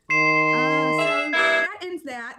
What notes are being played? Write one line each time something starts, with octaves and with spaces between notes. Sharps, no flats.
D#3 C6 C7 E7
G#4 E5
G2 A#3 E4 G#6